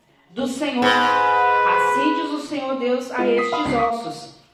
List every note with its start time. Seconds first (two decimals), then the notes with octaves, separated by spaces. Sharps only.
0.82 G#2 B4
3.18 G#3 F4
3.37 D#6 B6 C7
3.52 F5 B5 D#6
3.65 C#2 D4 C7
3.78 C#6 D#6 B6